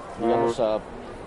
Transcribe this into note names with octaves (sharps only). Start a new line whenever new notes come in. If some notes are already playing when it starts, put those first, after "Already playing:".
A#2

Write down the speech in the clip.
digamos, uh,